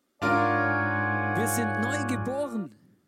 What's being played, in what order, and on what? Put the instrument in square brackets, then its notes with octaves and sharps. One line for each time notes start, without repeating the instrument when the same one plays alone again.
[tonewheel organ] G#2 [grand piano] D4 F4 A#4 [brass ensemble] C#5 F#5 G#5